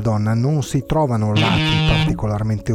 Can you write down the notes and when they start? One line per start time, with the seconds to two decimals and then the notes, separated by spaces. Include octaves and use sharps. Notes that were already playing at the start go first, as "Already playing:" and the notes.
1.36 D#3
1.43 G3
1.49 F2
1.56 D#3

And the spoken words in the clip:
donna non si trovano lati particolarmente